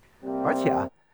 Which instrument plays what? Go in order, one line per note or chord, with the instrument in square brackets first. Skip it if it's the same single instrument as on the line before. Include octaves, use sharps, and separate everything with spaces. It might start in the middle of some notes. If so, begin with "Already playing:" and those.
[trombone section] C3 G3 A#3 C4